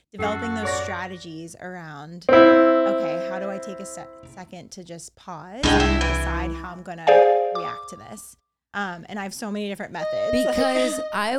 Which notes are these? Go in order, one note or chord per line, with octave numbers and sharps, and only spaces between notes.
F#2 F#4 A4 C7
C#5 D5 C#6 A#6
C4 E4
C2 A2 G#3 D4 G5
E4
E3
G#4 C5 D5 F5 G#5
D6
D#5